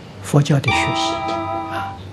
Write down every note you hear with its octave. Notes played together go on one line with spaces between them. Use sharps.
E4 G5 A#5 B5 D6 D#6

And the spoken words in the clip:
佛教的学习，啊，